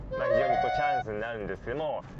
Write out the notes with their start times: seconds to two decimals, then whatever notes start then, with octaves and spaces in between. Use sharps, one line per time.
0.11 C5
0.21 C#5
0.31 D#5
0.41 F5
0.50 F#5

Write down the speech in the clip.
まあ、非常にこうチャンスになるんですけども、